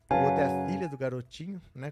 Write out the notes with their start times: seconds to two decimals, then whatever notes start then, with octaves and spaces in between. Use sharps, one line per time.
0.11 F#2 C#3 F#3 B4 F5 G#5 A5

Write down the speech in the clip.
O outro é a filha do garotinho, né?